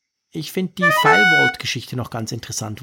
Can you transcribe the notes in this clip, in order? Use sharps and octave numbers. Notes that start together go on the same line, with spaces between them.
D5
D#5
B5
A4
F#5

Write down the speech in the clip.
Ich finde die File Vault-Geschichte noch ganz interessant.